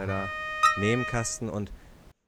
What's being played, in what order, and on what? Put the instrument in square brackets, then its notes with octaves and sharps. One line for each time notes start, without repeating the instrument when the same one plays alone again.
[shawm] D#5
[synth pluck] D#6 E6 A#6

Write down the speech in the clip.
leider Nebenkasten und